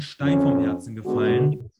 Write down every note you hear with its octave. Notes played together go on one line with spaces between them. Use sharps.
F2 C#4
D3 G#3 B3 F#4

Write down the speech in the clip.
Stein vom Herzen gefallen, mhm.